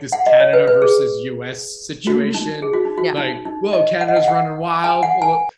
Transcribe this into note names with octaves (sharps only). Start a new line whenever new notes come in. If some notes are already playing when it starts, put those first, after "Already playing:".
F#5
D#5
C#5
B4
B4
G#4
F#4
D#4
G#4
F#4
D#4
F#4
D#4
D#4
D#5
F#5
D#5
F#5
F#5
G#5
F#5
G#5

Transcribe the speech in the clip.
this Canada versus US situation. yeah. Like, whoa, Canada's running wild.